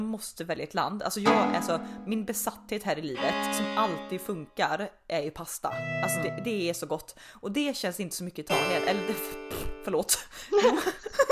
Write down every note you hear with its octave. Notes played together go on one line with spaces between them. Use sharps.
G#3 A#3 B3 D4 E4 G#4
G#3 C#4
B2 D#3 E5
D4 G4 A4 C5 D5 E5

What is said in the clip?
måste välja ett land. Alltså jag, alltså min besatthet här i livet som alltid funkar är ju pasta. Alltså det, det är så gott och det känns inte så mycket Italien. Eller det, förlåt.